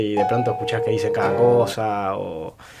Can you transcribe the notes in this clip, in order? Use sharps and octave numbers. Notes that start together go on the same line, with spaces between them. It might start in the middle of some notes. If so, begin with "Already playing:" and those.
F#5 G#5
A#4
G2 C#3 G3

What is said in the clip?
Y de pronto escuchás que dicen cada cosa o,